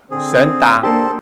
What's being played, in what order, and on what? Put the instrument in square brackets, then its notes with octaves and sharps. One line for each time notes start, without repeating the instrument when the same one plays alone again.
[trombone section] D3 C4 [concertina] G#4
[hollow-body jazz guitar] A#3 D4 G4 [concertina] A4 C5